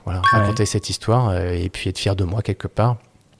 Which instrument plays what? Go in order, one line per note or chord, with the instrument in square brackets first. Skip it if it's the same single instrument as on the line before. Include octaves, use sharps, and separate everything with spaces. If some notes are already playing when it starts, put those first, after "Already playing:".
[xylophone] C#6 G6 A6